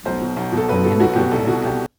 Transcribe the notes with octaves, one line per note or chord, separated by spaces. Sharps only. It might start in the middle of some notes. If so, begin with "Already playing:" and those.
B1 C5
B2
B1
B2 A4
B1 B4
B2 A4
B1 F#4
B2 G4
C2 A4
B2 F#4
G4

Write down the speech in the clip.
O sea, conviene que Él crezca